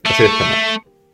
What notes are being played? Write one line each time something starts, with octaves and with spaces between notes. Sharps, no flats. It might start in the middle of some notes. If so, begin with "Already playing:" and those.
A3